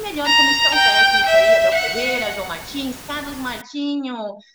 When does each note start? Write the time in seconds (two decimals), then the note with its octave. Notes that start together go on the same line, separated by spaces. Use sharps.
0.26 A#5
0.75 G5
1.26 E5
1.75 F#5